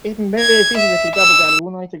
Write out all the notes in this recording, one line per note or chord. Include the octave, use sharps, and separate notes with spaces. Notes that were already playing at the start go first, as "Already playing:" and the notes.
G#6
E5
E6